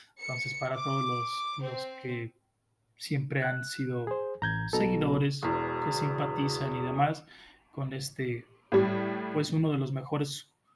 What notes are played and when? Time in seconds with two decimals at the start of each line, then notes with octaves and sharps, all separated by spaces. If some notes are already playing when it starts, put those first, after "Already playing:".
0.20 C#7
0.75 D6
1.61 C4
3.42 F#6
4.07 G#4 C5
4.42 A1 A#5 G6 G#6
4.73 B1 B2 A4 A#5
5.43 E1 E2 F#4 G#4
8.72 A2 G3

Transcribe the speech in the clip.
Entonces, para todos los, los que siempre han sido seguidores, que simpatizan y demás con este pues uno de los mejores